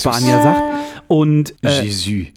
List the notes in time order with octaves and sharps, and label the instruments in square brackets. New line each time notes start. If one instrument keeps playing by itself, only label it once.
[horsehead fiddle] D4